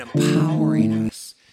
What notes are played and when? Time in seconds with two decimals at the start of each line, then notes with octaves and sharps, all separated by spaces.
0.14 D3 F3 A3
0.35 D#3
0.57 A3 D#4
0.78 A2